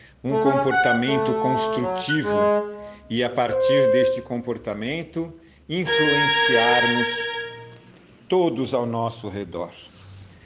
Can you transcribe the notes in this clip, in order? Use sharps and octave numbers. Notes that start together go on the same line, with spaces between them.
A3
C#4
F#5
A3
F#3
F#6
G#3
C5
A#4 G#6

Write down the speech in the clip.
um comportamento construtivo e, a partir deste comportamento, influenciarmos todos ao nosso redor.